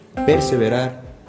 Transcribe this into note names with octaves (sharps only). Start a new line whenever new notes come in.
C4
G4